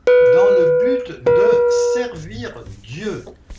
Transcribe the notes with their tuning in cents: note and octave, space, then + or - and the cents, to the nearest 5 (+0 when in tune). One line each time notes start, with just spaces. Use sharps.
B4 +5
B4 -40